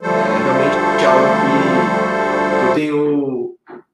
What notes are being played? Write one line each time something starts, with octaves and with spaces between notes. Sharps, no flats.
D2 F3 G3 A3 A4 C5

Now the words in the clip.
É realmente algo que, que eu tenho